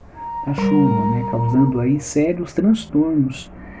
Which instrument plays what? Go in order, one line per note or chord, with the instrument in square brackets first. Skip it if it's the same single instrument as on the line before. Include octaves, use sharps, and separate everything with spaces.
[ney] A#5
[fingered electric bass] G3 [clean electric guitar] A#4 [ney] A#5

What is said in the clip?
da chuva, né? causando aí sérios transtornos